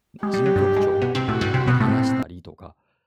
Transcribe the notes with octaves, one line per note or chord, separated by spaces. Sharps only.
G#3 G4
G3
F#3
G2 G3
G#2 G#3
B2 B3
C3 C4
A2 A3 F#4
G2 G3
C3 C4
B2 B3
A2 A3 C4